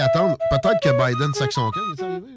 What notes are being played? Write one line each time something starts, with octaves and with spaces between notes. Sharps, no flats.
E5
E5
E5
C#5
D#6
G#4
B5
D#6
F#4